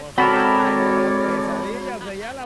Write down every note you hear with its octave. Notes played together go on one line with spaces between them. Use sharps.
G#3 C4 F#4 A4 A#4 C#5 D5 B5